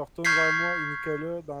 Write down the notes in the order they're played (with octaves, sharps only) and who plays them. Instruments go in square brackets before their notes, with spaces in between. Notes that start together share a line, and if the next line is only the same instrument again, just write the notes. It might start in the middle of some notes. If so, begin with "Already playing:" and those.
[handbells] C#6 F6 G6 G#6 B6 C7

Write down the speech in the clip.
retourne vers moi et Nicolas dans